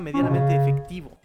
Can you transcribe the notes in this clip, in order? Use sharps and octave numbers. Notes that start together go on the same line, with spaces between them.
C#4
B2
C#3